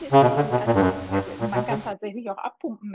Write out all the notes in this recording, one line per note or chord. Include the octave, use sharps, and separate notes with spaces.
C#3
B2
D3
B2
A#2
G2
F#2
G2
A#2
B2
C#3